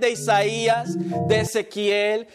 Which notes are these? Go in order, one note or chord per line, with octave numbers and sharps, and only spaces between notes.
D3 B3 G#4
D#3
F3 F#3 E4 F4
G2 C3 E3 A#4 D#5 F5
F2 A#2 F4 A5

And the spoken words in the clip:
de Isaías, de Ezequiel,